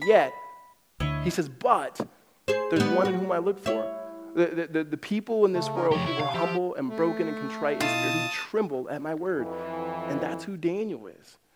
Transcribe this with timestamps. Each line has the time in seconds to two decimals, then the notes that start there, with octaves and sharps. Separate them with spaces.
0.02 B5
1.00 D2 D3 E4 C#5 D#5
2.48 G#4 C5
2.76 G3 B3
3.05 F#4
3.66 E4 C#5
5.54 C#3 A3
5.75 C#4 D#4 A#4
5.92 F2 G4 C#5
6.06 C3 E4
6.20 F5
6.35 F3 G4 E5
6.88 A3
7.80 B2 E4 F4 D#5 A5 D#6
9.35 F2 E3